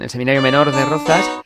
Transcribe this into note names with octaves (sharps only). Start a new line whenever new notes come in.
D5
D4
B3 D#4 F#4 C#5